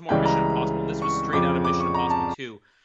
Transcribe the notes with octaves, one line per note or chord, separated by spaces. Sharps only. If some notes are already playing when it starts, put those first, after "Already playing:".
C#2 C#3 E3 G3 G5
A#5
C#6
F2 C#3 F3 D6
D6
C#6
A#5
A5